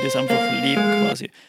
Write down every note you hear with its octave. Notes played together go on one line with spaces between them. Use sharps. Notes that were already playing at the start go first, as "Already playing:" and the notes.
Already playing: C5
A#3 F5
G#3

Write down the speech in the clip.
das einfach lebe quasi.